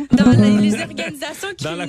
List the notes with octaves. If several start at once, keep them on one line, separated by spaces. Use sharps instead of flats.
B3
G3
B3
A#2
G#3